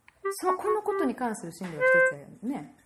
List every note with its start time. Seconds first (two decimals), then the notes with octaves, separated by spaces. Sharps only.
0.25 G4
0.46 F#4
0.67 F#4
0.86 G4
1.80 C5